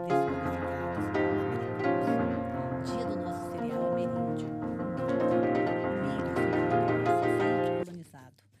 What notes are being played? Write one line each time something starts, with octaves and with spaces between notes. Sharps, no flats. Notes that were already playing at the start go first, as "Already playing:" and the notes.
Already playing: F3
C#3 F4 G#4
F2
F2
F2
F3
G#2
F3 D#4 G4
G#2
A#2
F3
G4
F3 C#4 F4
A#2
A#3 C#4
F2
F2
C3
F2
F3 C4
G2
F3
F3
F3 A#3
C4
F3
C4
A#2 A#3
C4
A#2
A#3
D#3
D#3
F2 A#3
F2 C4
A#2 C4
A#3 C#4
F3
C4 D#4
A#2 C#4 F4
D#4 G4
A#2
D#4 G4
F3 D#4 G4
F2
C#3
F2
A#2 D#4 G4
F3 D#4 G4
A#2 F4 G#4
A#2 D#4 G4
F3 F4 G#4
A#2 D#4 G4
F3 D#4 G4
F3